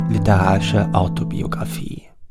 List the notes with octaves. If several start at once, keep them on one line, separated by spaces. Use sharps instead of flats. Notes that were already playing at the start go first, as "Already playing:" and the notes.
Already playing: E3 C4
G2
A3
A3